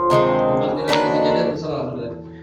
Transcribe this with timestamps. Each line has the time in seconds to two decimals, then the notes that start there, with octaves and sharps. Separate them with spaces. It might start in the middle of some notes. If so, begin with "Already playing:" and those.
Already playing: F3
0.10 C3 D#3 G#3 C4
0.29 D3
0.48 D3
0.68 C#3
0.88 A#3 D4 F#4 B4
1.07 D#3
1.26 D3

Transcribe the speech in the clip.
Lepas dia nanti kejadian terserah saudara.